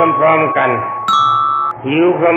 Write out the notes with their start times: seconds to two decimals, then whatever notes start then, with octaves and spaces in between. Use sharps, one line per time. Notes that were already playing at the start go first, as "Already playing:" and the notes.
Already playing: C#6
1.08 E6
1.13 D6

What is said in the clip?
พร้อมๆกันหิวพ